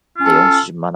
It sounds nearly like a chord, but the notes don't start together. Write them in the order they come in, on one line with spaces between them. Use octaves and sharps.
F4 C#4 A4